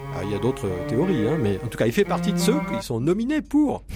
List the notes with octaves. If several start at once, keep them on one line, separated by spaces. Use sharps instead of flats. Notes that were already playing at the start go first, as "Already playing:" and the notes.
Already playing: C#3
D3
D#3
F3
G3